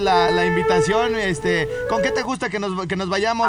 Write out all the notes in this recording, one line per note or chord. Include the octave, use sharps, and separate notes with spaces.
A4
A4
B4
C#5
A4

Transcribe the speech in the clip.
la, la, invitación, este, ¿con qué te gusta que nos, que nos vayamos?